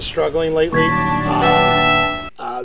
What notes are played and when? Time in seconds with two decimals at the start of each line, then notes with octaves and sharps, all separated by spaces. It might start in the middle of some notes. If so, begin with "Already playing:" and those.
0.72 D#1 D#2 F#3 D4 A5 C#6 G#6 B6
1.41 B4 E5 F#5 G5